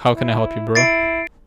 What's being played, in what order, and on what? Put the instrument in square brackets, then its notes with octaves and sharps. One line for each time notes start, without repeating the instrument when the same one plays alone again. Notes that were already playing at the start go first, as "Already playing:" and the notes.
[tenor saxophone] E4
[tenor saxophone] E4 [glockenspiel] A6 C7 D7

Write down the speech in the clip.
How can I help you, bro?"